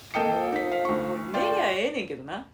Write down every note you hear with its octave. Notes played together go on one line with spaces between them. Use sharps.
A#3 A4 D#5 G5 D#6 C#7
D#4 B6
F5
D2 C#6
F4 D5 G5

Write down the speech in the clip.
もう寝りゃええねんけどな。